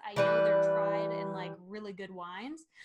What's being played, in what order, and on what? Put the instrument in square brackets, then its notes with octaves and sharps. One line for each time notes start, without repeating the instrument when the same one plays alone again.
[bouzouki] E3 G3 B4